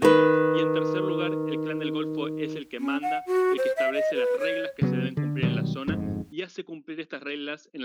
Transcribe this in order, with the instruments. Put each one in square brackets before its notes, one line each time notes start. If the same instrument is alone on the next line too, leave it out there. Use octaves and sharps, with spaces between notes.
[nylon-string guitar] D#3 B4
[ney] C#4
F#5
F#4
C5
E5
D#5
B4
C#5
[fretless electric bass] C#3 F#3 B3
D3
B2 D#3 F#3 G3
G1 F2 G#2